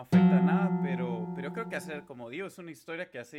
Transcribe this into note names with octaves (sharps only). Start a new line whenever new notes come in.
F3 F#3